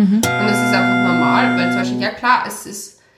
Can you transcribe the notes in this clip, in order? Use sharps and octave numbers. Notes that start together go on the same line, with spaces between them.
B2 F5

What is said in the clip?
Mhm. Und es ist einfach normal, weil zum Beispiel, ja klar, es ist